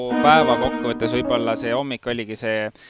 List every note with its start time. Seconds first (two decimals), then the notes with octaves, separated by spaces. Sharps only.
0.10 A#3 B3 D#4 A#4
1.02 D#4
1.25 C#4